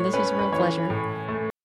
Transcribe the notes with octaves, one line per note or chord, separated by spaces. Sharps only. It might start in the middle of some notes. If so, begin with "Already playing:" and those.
Already playing: A2 A3 C#5
C#4 B4
B4
E3 C#5
A2
A3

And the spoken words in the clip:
This was a real pleasure.